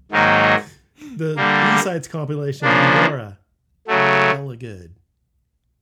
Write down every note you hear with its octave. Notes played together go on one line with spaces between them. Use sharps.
G#2 D#3 F#3 A#3 D#4
D3 G3 A#3
C#3 F3 A#3 D4
C#3 F#3 A3